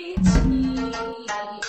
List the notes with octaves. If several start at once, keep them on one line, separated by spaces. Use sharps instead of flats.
F#3
D#3
D#4
C4